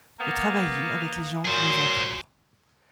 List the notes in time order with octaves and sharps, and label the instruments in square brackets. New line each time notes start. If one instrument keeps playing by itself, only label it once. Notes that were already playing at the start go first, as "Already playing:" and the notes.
[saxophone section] A#3 B3
[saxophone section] A#2 F#3 [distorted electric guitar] G#4 C5